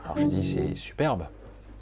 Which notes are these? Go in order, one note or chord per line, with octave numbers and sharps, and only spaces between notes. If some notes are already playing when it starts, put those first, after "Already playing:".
F#2 C#3 E3 D4
F#4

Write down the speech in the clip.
Alors, je dis, c'est superbe,